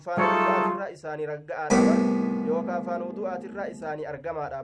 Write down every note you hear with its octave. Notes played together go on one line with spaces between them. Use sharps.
F#3 G3 A3 D#4 F4 G#4 A4 C#5
C2 A2 D#3 B3 B5 D6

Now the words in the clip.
faana wudu'aatirraa isaanii ragga'aadha bar yookaa faana wudu'aatirraa isaanii argamaadha